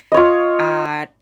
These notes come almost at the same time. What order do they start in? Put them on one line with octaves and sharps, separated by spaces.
D#5 C#5 F4